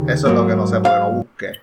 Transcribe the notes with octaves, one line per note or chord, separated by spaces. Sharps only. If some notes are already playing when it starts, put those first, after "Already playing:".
Already playing: D#2 C#3
G#2 F#3 A#3
F5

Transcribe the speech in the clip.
Eso es lo que no sé, porque no busqué.